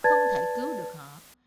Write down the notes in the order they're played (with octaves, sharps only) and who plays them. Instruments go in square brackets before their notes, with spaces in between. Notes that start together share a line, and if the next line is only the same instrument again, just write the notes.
[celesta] B4 D5 A5 G#6 A6